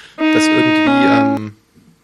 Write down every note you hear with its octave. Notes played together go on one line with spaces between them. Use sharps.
D#4
C#4